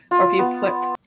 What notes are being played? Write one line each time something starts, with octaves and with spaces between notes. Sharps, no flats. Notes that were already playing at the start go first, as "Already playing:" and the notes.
F4
B3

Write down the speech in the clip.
Or if you put